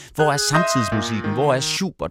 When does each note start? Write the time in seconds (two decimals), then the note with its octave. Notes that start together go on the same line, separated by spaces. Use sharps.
0.19 G#4 F#6
0.54 D#5 E5 C6 D#6 G6 A#6
0.92 A#2
1.24 D#3